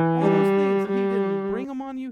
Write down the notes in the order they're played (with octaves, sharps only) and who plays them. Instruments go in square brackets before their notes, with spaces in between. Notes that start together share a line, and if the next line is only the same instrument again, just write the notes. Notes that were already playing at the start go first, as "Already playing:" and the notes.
Already playing: [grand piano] E3
[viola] G3
G3